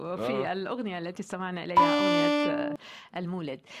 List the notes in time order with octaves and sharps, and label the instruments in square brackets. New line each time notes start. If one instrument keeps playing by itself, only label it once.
[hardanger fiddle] D4 [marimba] B5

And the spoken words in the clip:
في آه. الأغنية التي استمعنا إليها أغنية المولد.